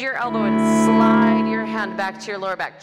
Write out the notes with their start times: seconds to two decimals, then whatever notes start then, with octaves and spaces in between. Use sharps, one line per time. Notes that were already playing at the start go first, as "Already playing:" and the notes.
0.25 D2 E4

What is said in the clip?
your elbow and slide your hand back to your lower back,